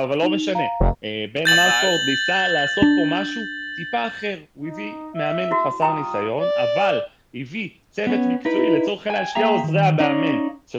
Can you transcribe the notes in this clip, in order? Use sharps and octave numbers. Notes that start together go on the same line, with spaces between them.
D#4 F7
F5 A#5
F1
G6 A6 F#7
D4
D#4
E5
E4 F#4
G3 F4 G5 A#5 D#6
D5
B3 C#4
D#4 E4 B4
G5 G#5
A#3 G#4 E5 G5 A#5
D#3
C#4 D#4 C#5 D5 F5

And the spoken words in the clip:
אבל לא משנה. בן אבל- מנספורד ניסה לעשות פה משהו טיפה אחר, הוא הביא מאמן חסר ניסיון, אבל הביא צוות מקצועי, לצורך העניין שני עוזרי המאמן של